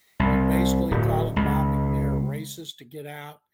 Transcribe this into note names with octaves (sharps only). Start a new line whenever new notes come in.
C2
D1
C#2